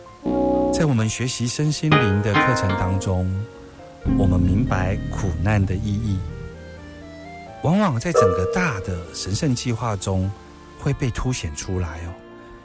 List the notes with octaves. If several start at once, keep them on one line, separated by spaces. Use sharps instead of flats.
B1 C#4
G#4 A#4 B4 D#5
C4 D#4 F4 A#4 B4
A#3
D#1 D2 G3 C4
A#4 B4 D#5 D6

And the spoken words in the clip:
在我们学习身心灵的课程当中，我们明白苦难的意义，往往在整个大的神圣计划中会被凸显出来哦。